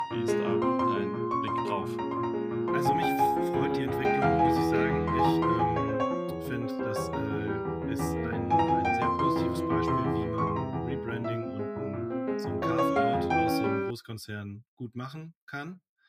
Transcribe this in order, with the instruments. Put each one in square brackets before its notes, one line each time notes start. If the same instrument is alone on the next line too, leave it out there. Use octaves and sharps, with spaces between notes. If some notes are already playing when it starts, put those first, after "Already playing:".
Already playing: [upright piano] A#5
A#2
G#3
A#2
C4 C6
A#2 C6
G#3
A#2
C#4 C#6
A#2 C6
A#5
G#3 C6
A#2
C#4 A#5
A#2 C6
A#5
G#3
A#2
F3 C6
C#2 G#5
C#3 G5
C#2 G#5
F3
C#2
C#3
C#2
G#3 G5
E2 F5
E3 G#5
E2
G#3
E2
E3 C6
G#5
E2 A#5
F3 C6
E2 G#5
C#3 C#5
C5
C4
C#5
F3
E2
C#3
C4
G3 C5
E2 C#5
C#3 A#5
E2
G3
E2
C#3
E2
A#3
F2
E3 G#5
A#5
F2 G#5
A#3 G5
F2 C6
E3 C6
F2
E3
E2
C3 C6
E2
E3
E2 C#6
C6
C3 A#5
E2
G#3
C2
A#2 E5
C4
G#3
C2
A#2
C4
G#3
F2
E3 C#5
C#4 C#5
G#3 F5
F2
E3 G5
C#4
G3